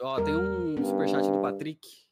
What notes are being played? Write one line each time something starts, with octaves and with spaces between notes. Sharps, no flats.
E2 G3 A#4
G2 B3 C#4 D4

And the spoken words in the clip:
Ó, tem um superchat do Patrick